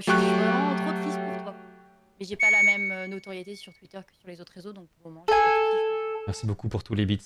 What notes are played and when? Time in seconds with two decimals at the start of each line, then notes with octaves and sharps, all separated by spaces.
0.07 F#3 A3 G4 G5 C#6 F#6
2.40 C#7
5.28 A4 G#5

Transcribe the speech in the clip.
Je, je suis vraiment trop triste pour toi. Mais j'ai pas la même notoriété sur Twitter que sur les autres réseaux, donc pour le moment, j'ai pas de soucis, je te dirais. Merci beaucoup pour tous les bits.